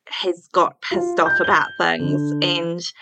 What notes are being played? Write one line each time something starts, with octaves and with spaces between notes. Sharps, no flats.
F4
G6
G7
D3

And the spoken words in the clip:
has got pissed off about things. And